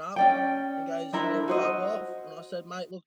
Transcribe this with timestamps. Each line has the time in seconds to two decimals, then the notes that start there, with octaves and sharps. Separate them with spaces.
0.16 C#4 D5 G5
1.13 D4 E4 A#4 C5
1.48 F#4 C5 D#5